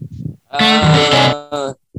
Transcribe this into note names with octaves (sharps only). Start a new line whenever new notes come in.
A3
F#2 D#3
C#4 A4
C3 C4 C#5 D#5 G#5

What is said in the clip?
ah,